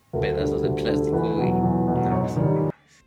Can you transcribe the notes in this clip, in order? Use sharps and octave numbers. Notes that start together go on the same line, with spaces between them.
D2 A#4
D3 G3
D2
D3 G3
E2 B4
B2 F#3
E2
B2 F#3
G#2 C#5
D#3 G3